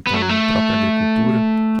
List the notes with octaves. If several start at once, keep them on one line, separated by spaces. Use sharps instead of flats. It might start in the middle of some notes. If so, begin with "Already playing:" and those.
B3
A3
F#3
A3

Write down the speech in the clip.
então a própria agricultura, que